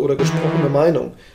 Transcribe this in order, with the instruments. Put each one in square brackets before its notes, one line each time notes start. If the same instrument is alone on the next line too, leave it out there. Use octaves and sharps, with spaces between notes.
[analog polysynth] D#3 E3